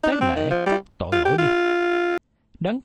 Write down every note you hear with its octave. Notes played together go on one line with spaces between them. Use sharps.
D#4
D4
C4
D#3
F3
G3
F4
G4
F4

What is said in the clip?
tế lễ cất tội lỗi đi. Đấng